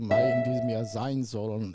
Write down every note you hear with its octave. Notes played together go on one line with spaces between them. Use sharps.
E5